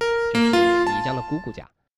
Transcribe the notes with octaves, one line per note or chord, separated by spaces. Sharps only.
A#4
A#3
F4
A5